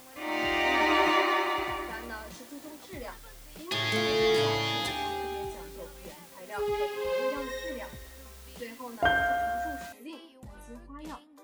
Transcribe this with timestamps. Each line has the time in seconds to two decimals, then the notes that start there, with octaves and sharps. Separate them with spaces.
0.19 D#4 F4 G4 D5 F#5 A#5
3.72 A2 G#4 C#5
3.92 A3 F4
4.34 A2 C#3 D4
4.85 G4 G#5
6.47 G#4
6.89 C5
7.37 A#6
9.03 F5 G6